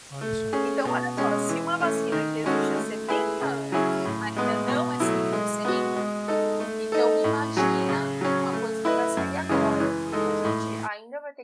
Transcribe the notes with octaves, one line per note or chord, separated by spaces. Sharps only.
A3
C#4 G#4
B2
G#3 C#4 G#4
E3
A3 C#4
D#3
G#3 C#4 F#4 A4
A3
E4 G#4 B4 E5
C#3
F#3 C#4 E4 G#4
A2
G#3 B3
B2
F#3 A3 E4
G#3
B3 F#4
G#3
D#4 A4
A3
D#4 A4
A2
F#3 C#4 G#4
C#3
F#3 C#4
A3
E4 B4 D#5
F#2
C#3 E3 G#3 C#4
E3
G#3 D#4 A4
A2